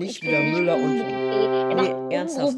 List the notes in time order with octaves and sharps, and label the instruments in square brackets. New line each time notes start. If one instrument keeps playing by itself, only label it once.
[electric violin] D#4 D7
G4
[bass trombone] C3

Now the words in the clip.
nicht ich wieder Müller und- Umbruch, ey. Er Nee, macht Umbruch ernsthaft.